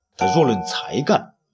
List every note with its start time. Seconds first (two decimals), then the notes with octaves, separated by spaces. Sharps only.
0.21 A#4 C#5 F#5 A5 F#6 D7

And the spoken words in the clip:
他若论才干，